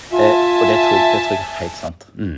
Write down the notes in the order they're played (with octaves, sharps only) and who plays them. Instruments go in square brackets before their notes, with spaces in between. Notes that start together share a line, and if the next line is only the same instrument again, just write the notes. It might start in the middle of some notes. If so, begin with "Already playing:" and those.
[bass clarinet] F4 [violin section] E5 G#5 A5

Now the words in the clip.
det, og det tror, jeg, det tror jeg er helt sant.